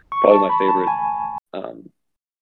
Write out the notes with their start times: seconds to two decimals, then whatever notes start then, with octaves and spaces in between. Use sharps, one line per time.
0.12 C#6
0.31 A5
0.49 B5
0.68 A5
0.87 G#5